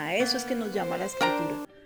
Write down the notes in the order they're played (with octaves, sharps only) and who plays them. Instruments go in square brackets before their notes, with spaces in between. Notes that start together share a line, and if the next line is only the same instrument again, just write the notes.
[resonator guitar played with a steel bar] A#3 B3
[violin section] C5
[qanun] D4 [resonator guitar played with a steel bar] G4 D5 [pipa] A#4 G5 A#5